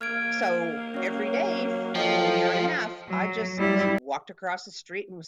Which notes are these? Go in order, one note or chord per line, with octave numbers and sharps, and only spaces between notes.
A#3 F6 G#6 D7
F#3 C#4 C#5
F3 A4 D#5 G5
F#3
G3 E4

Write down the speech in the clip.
So every day for a year and a half, I just simply walked across the street and was